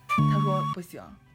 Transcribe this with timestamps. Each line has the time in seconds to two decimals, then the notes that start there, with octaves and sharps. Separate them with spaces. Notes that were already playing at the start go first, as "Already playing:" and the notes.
0.09 D6
0.18 D3 A3 C#6